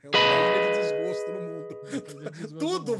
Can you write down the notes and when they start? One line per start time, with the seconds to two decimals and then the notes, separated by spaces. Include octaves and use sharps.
0.14 G#4 B4 D#5 B5